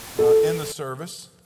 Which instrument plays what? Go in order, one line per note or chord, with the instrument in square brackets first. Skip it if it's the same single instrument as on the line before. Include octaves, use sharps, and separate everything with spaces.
[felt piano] A4